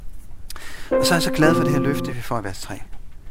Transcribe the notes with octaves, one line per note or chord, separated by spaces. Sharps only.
C4 C5
B2 F3 C4 D6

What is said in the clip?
Og så er jeg så glad for det her løfte, vi får i vers 3.